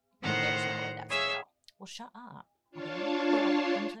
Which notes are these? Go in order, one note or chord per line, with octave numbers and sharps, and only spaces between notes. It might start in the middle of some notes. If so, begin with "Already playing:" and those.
A2 D#3 C5 F#5 A#5 C6
G#4 C#5 E5 F5 E6
D4 F4 C#5 F5 A5